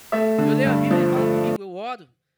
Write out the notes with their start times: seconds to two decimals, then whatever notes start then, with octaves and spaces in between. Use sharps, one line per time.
0.12 A3 E5
0.38 D3
0.65 G2
0.91 F3
1.16 A3